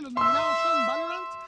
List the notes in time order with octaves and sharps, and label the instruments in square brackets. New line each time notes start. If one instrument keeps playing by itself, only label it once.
[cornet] E5 [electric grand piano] C6 E6